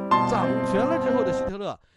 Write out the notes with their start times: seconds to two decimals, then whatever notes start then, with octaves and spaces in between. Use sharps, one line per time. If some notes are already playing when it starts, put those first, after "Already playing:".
Already playing: G3 C4 E4
0.11 B2 A5 C6
0.43 C4
0.75 C4
1.06 C4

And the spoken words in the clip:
掌权了之后的希特勒，